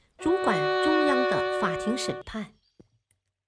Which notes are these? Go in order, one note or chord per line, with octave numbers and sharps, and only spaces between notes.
F#4 D5